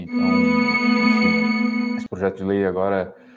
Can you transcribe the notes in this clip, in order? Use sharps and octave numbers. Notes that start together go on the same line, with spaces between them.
A3 B3 C#7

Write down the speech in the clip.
Então, enfim, esse projeto de lei agora